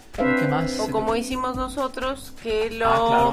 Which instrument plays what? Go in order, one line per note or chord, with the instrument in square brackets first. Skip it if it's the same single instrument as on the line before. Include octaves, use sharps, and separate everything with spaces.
[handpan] C4 D4 B4 C5 E5 F5